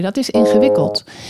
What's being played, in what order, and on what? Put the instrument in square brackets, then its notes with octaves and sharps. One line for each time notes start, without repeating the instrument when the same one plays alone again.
[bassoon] G#2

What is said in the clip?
Dat is ingewikkeld.